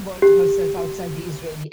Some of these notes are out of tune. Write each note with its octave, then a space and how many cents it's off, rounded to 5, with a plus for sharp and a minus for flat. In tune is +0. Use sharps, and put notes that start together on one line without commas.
G4 +15
G4 -25